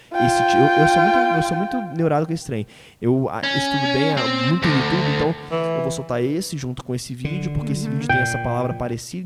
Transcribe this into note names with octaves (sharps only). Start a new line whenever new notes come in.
F4 G5
C#4
C4
D2
E3
D3
A#2 G5